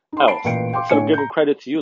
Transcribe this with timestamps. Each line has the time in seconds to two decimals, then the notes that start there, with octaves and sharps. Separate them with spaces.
0.12 D#4 C6
0.27 A5 B5 C7 D7
0.44 A1 A#2 B4 G5 C#7 D7
0.72 F5 G5 C6 D6
0.90 A2 D3 C#5 G#5 C#7
1.13 A#5 G6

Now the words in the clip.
else instead of giving credit to you.